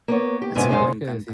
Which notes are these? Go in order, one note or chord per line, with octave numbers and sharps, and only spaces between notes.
A#3 B3 C#5
G4
D#2 G#2 C3 B3 D4 G#5
F#2 A#2 G#3 D#4 C5 F5